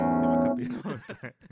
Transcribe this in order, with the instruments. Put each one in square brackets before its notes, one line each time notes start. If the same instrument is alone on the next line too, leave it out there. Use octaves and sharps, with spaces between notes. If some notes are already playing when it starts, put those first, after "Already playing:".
Already playing: [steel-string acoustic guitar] E2 [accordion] G#2 F#3 A3 C#4